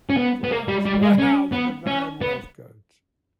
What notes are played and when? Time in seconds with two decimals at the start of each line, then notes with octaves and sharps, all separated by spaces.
0.10 C#4
0.17 B3
0.44 B3
0.52 A#3
0.68 G3
0.86 G3
1.03 G#3
1.20 C#4
1.53 B3
1.87 C#4
2.21 B3